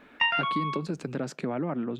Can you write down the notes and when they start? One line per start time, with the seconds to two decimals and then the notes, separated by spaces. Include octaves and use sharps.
0.21 A#5
0.32 F5
0.43 C#6